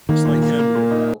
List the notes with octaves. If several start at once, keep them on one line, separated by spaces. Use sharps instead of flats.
D#3 A#3
A#2
A#3
A#3
A#2
D#4